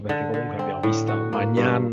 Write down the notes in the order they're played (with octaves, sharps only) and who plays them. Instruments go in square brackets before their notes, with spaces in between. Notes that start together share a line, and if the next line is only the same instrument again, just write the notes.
[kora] D3
D3
C4
A2
F#4
A#3
G2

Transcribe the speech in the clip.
perché comunque abbiamo visto Magnan